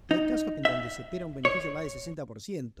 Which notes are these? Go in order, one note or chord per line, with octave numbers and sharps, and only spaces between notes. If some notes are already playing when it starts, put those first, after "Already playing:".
D#4
E5
C#5